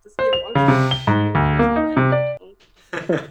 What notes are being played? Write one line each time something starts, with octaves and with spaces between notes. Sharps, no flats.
C5
F7
C#3
C3
G7
G#2
D2
A#3
D#4
C3
D5